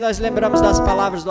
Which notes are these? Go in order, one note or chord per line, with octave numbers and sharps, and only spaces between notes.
D2 B3
E4
A#5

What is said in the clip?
nós lembramos das palavras do